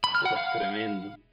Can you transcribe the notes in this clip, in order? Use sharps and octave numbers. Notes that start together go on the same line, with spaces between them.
B5
F6
F#5
F5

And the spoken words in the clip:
pues tremendo.